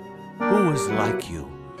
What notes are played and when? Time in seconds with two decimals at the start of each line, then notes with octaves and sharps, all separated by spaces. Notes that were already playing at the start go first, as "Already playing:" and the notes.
Already playing: G3
0.40 A#3 D4 A#4 D5 G5
0.72 G3
0.89 F#3 A#3 E4 B4 F#5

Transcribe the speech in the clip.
Who is like you,